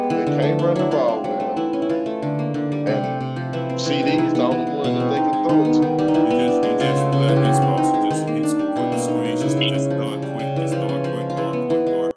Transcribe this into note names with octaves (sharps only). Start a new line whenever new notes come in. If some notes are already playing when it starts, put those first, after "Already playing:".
Already playing: G#3 B3 G4
E3
D3
A3
D4
F#3 E4
F#3 F4
C4
F#3
A3
E3 E4
C#4
E4
E3 F4
A3
D3
A#3
D3
G3
C3
A3
C3
F3
E3 E4
C4
E3
G#3
D#4
E3 E4
B3
E3
G#3
B2
C4
D#4
G#3
D#3 D#4
B3
D#3
G3
D#4
E3 E4
B3
D4
G#3
C#3 F4
A3
C#3
E3
G4
E3 F#4
C4
D#4
G#3
D#3 D#4
A#3
D4
G3
B2 E4
A#3
D#4
F#3
C#3 E4
G#3
C#4
F3
C#3
G3
C#3
E3
F3 F4
C#4
F3
G#3
F4
E3 E4
B3
E3
G#3